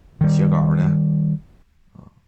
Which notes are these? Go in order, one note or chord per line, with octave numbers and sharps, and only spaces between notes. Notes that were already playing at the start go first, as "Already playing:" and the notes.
D#3 G3